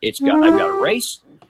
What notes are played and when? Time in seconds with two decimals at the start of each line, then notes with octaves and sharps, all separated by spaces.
0.20 C#4
0.31 D#4
0.42 E4
0.53 G4